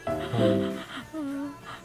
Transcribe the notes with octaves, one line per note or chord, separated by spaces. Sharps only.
D#2 E5
D#3 G3 C4 E4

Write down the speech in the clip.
嗯